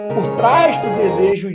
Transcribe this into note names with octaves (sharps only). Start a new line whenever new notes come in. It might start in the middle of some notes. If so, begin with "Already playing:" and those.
Already playing: G#3
C#3 A#4
C#5
C#3 D#5
F5
C#3 G#5
G#4
F2
A#4